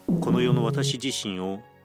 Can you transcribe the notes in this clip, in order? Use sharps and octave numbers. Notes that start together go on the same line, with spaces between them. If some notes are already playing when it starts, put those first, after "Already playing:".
E3
E3
C#3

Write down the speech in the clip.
この世の私自身を